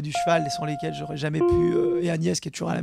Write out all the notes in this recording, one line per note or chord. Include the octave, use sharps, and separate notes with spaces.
F5
F4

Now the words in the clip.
du cheval, sans lesquels j'aurais jamais pu, euh, et Agnès, qui est toujours à la